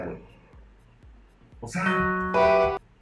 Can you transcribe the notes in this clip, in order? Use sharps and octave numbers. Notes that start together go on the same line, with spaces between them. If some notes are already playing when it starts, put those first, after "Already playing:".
F#3 D#5
G4 B4 E5 F#5